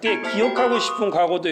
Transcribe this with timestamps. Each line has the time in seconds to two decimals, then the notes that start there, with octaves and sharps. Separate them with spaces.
0.04 B3 E4 A#5 G#6 C#7 D7
0.23 A#3 C5 E5 A5 F6 B6
0.41 F#4 G4 G5 A5
0.56 F5 A5 C6 D6 D#6 F#6
0.72 C6 C#6
0.89 D#6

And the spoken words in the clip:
때 기억하고 싶은 과거도